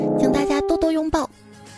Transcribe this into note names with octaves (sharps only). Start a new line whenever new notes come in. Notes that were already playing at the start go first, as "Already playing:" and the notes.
Already playing: D3 F3 G#3 B3 D#4
G4